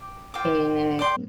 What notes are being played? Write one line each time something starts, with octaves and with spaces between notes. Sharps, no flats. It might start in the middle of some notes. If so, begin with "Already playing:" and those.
Already playing: G5 D6
F4 C5 G5 D6
D5 G5 C6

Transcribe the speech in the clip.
eh,